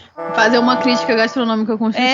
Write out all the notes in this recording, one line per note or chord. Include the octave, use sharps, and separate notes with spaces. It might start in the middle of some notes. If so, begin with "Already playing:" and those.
E3 D4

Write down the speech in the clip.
fazer uma crítica gastronômica construtiva.